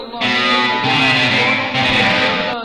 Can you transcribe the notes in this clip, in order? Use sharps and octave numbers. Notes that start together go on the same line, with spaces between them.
B2
C3
D3
C3
B2
A2
C3
B2
A2
G2
F2